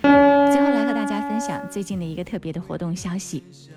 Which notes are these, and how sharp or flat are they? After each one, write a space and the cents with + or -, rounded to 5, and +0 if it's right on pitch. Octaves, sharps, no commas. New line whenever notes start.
C#4 +35